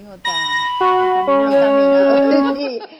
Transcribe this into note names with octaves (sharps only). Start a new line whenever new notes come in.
B5 A#6
F#4
C#4
C#5